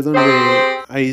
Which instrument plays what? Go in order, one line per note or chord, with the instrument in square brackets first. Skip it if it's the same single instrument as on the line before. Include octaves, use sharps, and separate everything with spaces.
[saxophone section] C4 G4 G#4 C5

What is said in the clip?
donde ahí